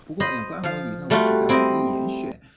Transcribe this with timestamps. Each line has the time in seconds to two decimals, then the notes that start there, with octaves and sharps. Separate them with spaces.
0.20 C5 D#5 B5
0.64 F3 F5
1.10 G3 A3 F4 F#4
1.49 C4 E4 C5 D#5